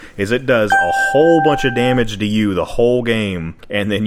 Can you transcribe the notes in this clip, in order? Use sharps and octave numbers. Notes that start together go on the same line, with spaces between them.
G5 G6